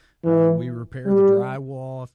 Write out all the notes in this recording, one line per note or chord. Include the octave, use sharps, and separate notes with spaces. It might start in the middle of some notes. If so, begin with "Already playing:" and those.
E3
G3